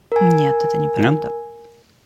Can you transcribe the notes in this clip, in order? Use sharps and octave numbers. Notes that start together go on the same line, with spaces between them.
A#4 G#5